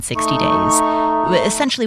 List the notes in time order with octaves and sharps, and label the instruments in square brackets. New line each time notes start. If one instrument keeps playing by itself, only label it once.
[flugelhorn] A3 [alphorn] D#4 [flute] C#6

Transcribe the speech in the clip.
60 days. Essentially,